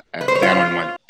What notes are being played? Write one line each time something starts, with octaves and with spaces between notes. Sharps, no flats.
B4
C5
C#5
F4